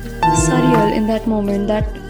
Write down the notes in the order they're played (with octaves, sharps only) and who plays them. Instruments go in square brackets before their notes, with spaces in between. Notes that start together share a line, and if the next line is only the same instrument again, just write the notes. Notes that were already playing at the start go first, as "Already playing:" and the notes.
[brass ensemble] D#3 E3 F4 [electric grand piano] A5